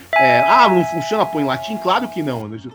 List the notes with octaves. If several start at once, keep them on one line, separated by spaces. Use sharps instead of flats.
E5 G#5